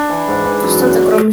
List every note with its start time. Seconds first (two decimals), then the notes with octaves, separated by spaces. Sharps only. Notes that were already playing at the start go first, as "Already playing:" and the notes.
Already playing: D4
0.10 E3
0.28 G#2
0.45 E3
0.62 F#2
0.80 F#2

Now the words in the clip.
что-то кроме